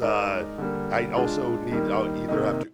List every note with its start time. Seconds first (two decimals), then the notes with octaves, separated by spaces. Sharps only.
0.01 G#3 D#4 A#4 D5
0.58 D3 G3 A#3
1.16 G#3 D4 F4 G#4
1.72 D#3 G3 A#3 D#4
2.28 C3 D#3 A#3 D#4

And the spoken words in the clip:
uh I also need. I'll either have to